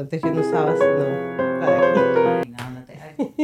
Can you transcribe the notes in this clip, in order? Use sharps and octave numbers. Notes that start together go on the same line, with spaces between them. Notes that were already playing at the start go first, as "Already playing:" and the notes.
C3 E4
G#4
F3 A#4
B4
C3 C#5
F3
C3 C5
F3 C#5
C#5
C5
C3 B4
A#4
F3